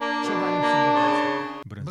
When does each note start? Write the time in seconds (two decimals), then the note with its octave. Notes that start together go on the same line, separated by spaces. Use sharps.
0.01 A#3 D4
0.25 B2
0.62 A#3
0.95 C#3